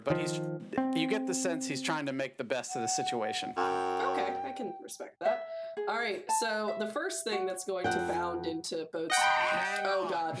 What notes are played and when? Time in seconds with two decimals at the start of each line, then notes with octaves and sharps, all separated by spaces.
0.10 D#3 F3
0.78 C4
2.69 F#5
3.56 F#2 G5
5.25 E5
5.77 G#4
6.29 A5
6.68 E5
7.32 F#4
7.84 F2 G#2 F#5 G5
9.10 D#5 F#5 G5